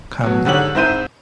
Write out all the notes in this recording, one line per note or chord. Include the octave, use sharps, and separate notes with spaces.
B2 F#3
G#2 D3 G4 C#5 F#7
G#2 C4 E4 C5 G6 D#7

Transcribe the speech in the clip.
คำเนี่ย